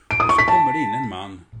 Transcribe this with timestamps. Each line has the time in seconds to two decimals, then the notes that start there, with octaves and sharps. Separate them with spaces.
0.11 D7
0.20 D#6
0.29 C#6
0.38 B6
0.48 A5